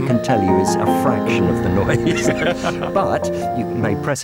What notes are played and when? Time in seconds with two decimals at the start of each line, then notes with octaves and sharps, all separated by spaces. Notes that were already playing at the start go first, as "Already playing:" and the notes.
Already playing: F3
0.08 A#2 D#5
0.28 C4 G5
0.48 G#3 A#5
0.67 F3 G#5
0.87 C4 G5
1.07 G#3
1.26 A#2
1.46 A#2
1.65 F3
1.85 A#2
2.04 G#3
2.24 C4 D#5
2.44 C4
2.53 C5
2.63 F3
2.83 F3 C5
3.02 F2 D5
3.22 F3 D5
3.41 F3 F5
3.61 F3
3.81 D3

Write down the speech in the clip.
can tell you is a fraction of the noise, but you may press